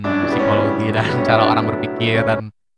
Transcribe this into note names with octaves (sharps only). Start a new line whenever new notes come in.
F#2 D4
E3 G3 D4
B3
F#2 C#4
E3 G3
G2
F#3 A3
G2 B3
C#4
F#3 A3 E4
D4
A2 B3
F#3 A3
A2
F#3 A3
C#2 C#4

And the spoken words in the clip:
psikologi dan cara orang berpikir dan